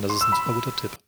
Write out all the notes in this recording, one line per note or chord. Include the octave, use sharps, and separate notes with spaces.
C6
E6
B5